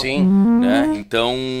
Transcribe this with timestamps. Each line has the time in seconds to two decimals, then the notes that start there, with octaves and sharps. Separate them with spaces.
0.16 F#3
0.30 G3
0.45 A#3
0.59 B3
0.73 C#4
0.83 D#4